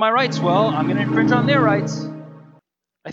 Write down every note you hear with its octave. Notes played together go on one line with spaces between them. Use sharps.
C3 D#3 A3 C#4 D#4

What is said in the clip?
my rights. Well, I'm going to infringe on their rights. I